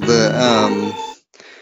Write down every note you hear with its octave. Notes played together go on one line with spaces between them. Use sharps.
G#2 D#3 F#4 F#6
C4 G4 A4 A#4 A#5
A5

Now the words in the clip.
The um,